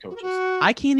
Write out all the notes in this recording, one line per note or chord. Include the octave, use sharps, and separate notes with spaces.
F#4
A#4
F#4